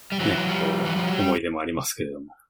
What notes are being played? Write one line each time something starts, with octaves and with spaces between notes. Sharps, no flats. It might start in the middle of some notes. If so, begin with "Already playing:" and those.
G3
E3 F#3
F#3
F3 G3
E3
F3
F#3
G3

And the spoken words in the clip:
ね、こう、思い出もありますけれども。